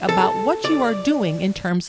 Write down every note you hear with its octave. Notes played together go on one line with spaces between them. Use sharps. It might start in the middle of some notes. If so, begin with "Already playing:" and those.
A4
D5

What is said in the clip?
about what you are doing in terms